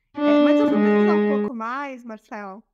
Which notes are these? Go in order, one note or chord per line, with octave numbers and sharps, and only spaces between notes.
D4
G#3